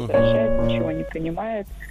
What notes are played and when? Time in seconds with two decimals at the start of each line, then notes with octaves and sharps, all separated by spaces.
0.14 A#2 C#5
0.36 A#2
0.58 A#2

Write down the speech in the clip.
возвращает, ничего не понимает,